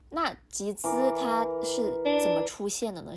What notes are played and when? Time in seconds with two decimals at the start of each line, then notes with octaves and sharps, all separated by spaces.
0.84 E3 A#4 D6
2.05 D4